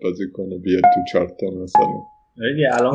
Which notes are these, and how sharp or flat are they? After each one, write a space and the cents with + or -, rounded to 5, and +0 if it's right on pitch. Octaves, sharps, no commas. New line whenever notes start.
F5 +35
G#5 +35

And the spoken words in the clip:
بازی کنه بیاد تو چارتا مثلا. دیگه الان